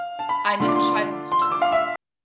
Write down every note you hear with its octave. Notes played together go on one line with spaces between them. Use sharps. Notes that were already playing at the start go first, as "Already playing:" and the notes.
Already playing: F5
A5
B5
D3 A3 D4 F4 C6
D6
C6
C6
E6
D6
F5
E5